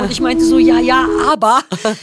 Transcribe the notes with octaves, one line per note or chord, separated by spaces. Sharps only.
E4
E4
G#4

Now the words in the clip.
Und ich meinte so, ja, ja, aber.